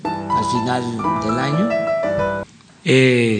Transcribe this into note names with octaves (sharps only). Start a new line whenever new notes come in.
G2 E3 A5
B5
B5
A5
D6
A2 E3 B5
D6
E6
D6
D5
E5
E5
G2 E3 D5
B4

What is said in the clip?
al final del año, eh,